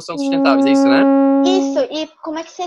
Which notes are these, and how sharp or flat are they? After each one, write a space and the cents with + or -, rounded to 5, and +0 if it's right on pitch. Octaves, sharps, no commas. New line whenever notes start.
C#4 -20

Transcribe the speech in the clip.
são sustentáveis, é isso, né? Isso, e como é que você